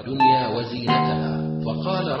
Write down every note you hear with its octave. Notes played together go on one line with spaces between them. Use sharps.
A5
D#2 F#5 C6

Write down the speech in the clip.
الدنيا وزينتها. فقال